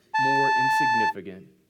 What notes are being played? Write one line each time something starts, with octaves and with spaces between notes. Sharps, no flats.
A5